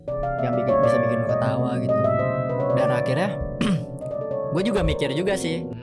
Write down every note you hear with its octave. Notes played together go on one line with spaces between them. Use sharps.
C3 D5
C3 F5
A#3 E5
G3 D5
A#3 C#5
A#3 D5
B2
A#3
G#3 D#5
C3
A3
F#3
B2 D#5
B2 E5
C#3 C5
C#3
C3 B4
C#5
A3
D5
D#3 D5
D#3
G#3
D3
F#3
D#3
C3
C3
A3 D#5
D5
A3
A4
G3 C#5
D#3
F3 D5
C#5
C3
C5
A#2 A#4
F3 F4
B2 F#4
C4
F#3 B3
A3 A#3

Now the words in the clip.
yang bikin bisa bikin lu ketawa gitu dan akhirnya gue juga mikir juga sih Hmm.